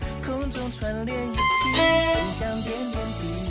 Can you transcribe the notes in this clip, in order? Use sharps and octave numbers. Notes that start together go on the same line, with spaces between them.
C6
E4 E5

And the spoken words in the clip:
空中串联一起，分享点点滴